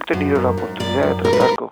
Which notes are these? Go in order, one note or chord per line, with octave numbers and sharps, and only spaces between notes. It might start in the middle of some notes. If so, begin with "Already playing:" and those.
F#2
F#2
F#2
F#2 D5
F#2
G3 A#4
B4
A#4